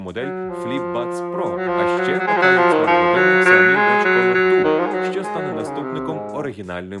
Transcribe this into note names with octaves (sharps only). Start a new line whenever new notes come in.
F#3
F3
F#3
F3
F#3
F#3
G#3
F3
F#3
F3
D#3
F3
F#3
F#3
G#3
F#3
F#3
D#3
F3
G#3
F#3
G#3
F#3
D#3
C#3
C3
G#2